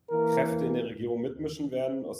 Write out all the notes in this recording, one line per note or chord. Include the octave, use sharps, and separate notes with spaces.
E3 A#3 A#4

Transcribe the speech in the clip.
Kräfte in der Regierung mitmischen werden,